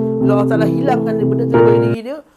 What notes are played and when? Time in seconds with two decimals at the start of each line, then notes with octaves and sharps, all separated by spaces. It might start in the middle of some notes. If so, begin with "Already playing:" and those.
Already playing: C3 A3
0.21 C3
0.54 E3
0.87 A3
1.20 C3
1.54 A#2 A#4